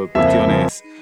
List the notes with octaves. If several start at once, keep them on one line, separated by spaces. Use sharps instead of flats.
F2 C#3 F3 A#3 E5
C#3 F3 A#3